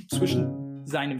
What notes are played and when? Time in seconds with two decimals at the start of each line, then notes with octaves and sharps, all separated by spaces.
0.12 C#3
0.21 C#4
0.30 B2
0.38 C#3